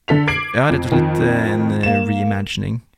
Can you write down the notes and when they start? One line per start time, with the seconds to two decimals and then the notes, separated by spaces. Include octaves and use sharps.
0.08 D3 A4 B6 F7
0.27 D6 G#6 C7 D7 F#7
0.69 F2
0.92 F2 D#3
1.83 A#3 E7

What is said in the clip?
Ja, rett og slett eh, en eh, reimagining